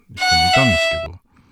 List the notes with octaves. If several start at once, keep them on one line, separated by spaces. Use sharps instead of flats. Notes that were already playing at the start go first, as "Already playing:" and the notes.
F#5
E5